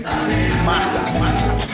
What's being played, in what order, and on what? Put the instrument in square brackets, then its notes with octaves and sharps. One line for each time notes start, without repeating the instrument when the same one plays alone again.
[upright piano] D#3
G#3 B3
F#3
C#4 F#4
[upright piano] F#3 [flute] F#5
[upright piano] B3 D#4 F#4
[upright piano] B2 [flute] F#5
[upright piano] B3 D#4
G#3
B3 G#4